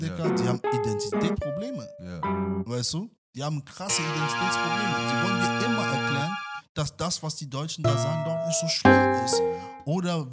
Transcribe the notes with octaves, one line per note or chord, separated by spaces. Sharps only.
F#3 A3 B3 F4 F#4
G#4 A5
G3 G#3 A#3 G#4 A4
D5
F#2 G3 B5
A#2 G#5 D6 F6
A#2 A#3 E5
G2 C4 G4 G#5
A#4